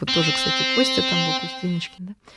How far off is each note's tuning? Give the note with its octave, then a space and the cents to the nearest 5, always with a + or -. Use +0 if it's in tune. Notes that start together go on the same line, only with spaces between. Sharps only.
C4 +0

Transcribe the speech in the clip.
Вот тоже, кстати, Костя там был, Кустиночкин, да.